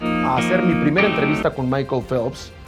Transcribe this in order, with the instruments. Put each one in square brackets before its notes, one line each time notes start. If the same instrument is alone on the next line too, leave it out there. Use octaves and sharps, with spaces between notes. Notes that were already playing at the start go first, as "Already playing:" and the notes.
Already playing: [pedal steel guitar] F3 A#3 D#4
F3 A#3 D#4
F#3 A3 C4 D#4 G4